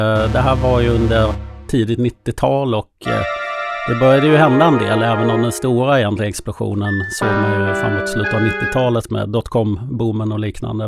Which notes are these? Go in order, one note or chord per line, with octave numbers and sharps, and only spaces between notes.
C#2 G#2
D5 E5 F5 D6 E6 A#6
F4 G#4 A#4 D#5
A6
G3 G#3 A#3 D#4 F#6
E4 D5
G#4 G#5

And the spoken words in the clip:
Det här var ju under tidigt 90-tal och eh, det började ju hända en del, även om den stora egentligen explosionen såg man ju framåt slutet av 90-talet med dotcom-boomen och liknande.